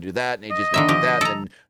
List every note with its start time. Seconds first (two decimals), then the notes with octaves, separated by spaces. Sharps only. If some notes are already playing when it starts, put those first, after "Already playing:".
0.51 D#5
0.74 D3 D#3 E5
0.89 F3 G4
1.21 A4 A#5